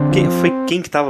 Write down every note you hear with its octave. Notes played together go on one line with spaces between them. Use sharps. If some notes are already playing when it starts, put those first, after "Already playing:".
Already playing: D3 C4
F3